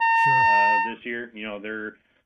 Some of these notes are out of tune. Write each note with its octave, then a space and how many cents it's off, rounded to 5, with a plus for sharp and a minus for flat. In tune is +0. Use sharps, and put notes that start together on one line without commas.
A#5 -40